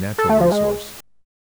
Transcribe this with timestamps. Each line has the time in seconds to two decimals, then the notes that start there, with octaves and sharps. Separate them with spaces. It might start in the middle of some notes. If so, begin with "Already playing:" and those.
0.18 A4
0.29 A3
0.40 F3
0.52 G#3